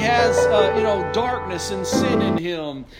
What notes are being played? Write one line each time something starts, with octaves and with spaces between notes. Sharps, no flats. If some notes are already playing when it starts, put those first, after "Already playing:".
Already playing: F2 D3 G4 A4
B4
B4
A4
A4
G2 E3 C4
A3